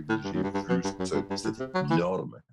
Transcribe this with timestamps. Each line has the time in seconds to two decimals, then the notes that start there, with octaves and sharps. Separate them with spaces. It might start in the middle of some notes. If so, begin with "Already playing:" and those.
0.09 A2
0.24 G2
0.33 F#2
0.43 G2
0.55 G2
0.69 B2
0.84 G2
0.99 F#2
1.14 G2
1.30 G2
1.44 A2
1.59 C3
1.75 F#3
1.90 E3